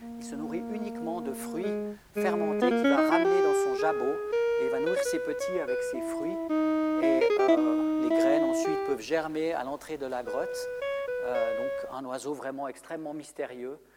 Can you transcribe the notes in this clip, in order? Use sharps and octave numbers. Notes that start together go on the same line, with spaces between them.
A#3
G#3
G#3
B3
A#3
C#4
D#4
E4
G4
G#4
A#4
B4
C#5
B4
C#5
B4
E4
D#4
E4
A#4
G#4
G4
E4
D#4
E4
G4
B4
C#5
B4
C#5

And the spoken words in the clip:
il se nourrit uniquement de fruits fermentés qu'il va ramener dans son jabot et il va nourrir ses petits avec ses fruits. Et euh, les graines ensuite peuvent germer à l'entrée de la grotte. Euh, donc un oiseau vraiment extrêmement mystérieux